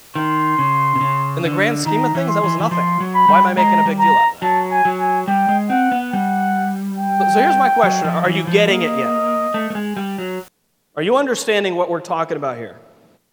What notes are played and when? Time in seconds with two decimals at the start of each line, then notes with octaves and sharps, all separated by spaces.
0.15 D#3 C6
0.59 C#3
0.95 C3
1.01 C#3
1.45 D3
1.86 D#3 A#5
2.15 E3
2.29 C6
2.43 E3
2.60 E3
2.71 F3 C6
3.00 F#3
3.15 B5
3.28 G3
3.57 G#3 A#5
3.86 G3
4.00 A#5
4.42 F#3 A5
4.71 G#5
4.85 F#3
4.99 G#5
5.28 G3 G5
5.49 G#3
5.70 C4 F#5
5.92 B3
6.13 G3 F#5
6.98 G5
7.83 F#3
8.04 F3
8.26 E3
8.47 F3
8.68 A#3 D#5
9.54 A3
9.70 A3
9.75 G#3
9.97 G3
10.18 F#3